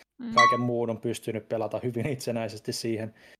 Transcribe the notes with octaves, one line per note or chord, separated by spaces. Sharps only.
C#6 B6